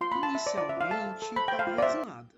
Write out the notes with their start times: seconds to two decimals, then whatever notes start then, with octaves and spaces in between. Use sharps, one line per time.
0.01 F4 C6
0.12 B5
0.15 F4
0.23 A5
0.31 F4 E5
0.46 C5 D5
0.58 D5
0.61 F4
0.69 E5
0.77 F4 F5
0.91 A4 A5
1.06 A4
1.22 A4
1.36 C5 B5
1.48 G5
1.52 C5
1.59 F5
1.67 F4
1.78 D5
1.82 C5 E5